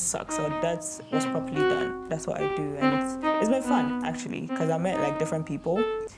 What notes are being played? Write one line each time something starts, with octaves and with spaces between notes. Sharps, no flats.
D#4
C4
F#4
G4
C4
D#4
B3
C4
D#4
A4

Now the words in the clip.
sucks, or that's was properly done. That's what I do, and it's, it's been fun actually, because I met like different people